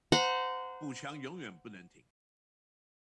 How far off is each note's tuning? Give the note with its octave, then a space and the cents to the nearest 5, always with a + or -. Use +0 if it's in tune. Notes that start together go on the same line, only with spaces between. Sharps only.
C5 -25 F#5 -10 A#5 +0